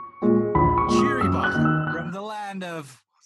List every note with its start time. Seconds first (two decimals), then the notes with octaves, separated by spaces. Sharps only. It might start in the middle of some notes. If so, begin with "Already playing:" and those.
Already playing: C#6
0.22 A#2 G#3
0.55 A#1 B5
0.78 C#6
0.88 A#2 G#3
0.99 D#6
1.21 F#2 E6
1.44 F#6
1.54 D#3 A#3
1.65 E6
1.87 F#6